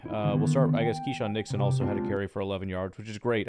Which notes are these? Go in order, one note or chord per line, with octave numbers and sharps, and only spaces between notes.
E4
D3 D#3 A#3 B3
G5
C3 G4
G#3 C4 D4 F4 G4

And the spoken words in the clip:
Uh, we'll start. I guess Keisean Nixon also had a carry for 11 yards, which is great.